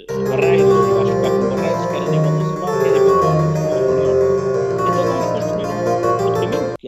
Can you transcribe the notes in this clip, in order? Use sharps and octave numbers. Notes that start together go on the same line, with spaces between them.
C2 A#4
C2 G#4
C2 G4
A#2 G4
A#2 F#4
G4
C2
F3
C2 G4
A#2
F3 E4
F3
F#3
D#3
F#3
F#3
F#3
A4
C3
G#4
F#3
G4
F2 F#4
D#3 F4
F#3
F#3 D#4
C3
F2
C3
F#3
C3
A#2
A#1
F#4
F3
F4
A#2 E4
A#1 D#4
A#1 D#4
A#1
F4
F3
A#2 F4
A#2 F#4
A#1 G4
A#1 A4
A#2 C5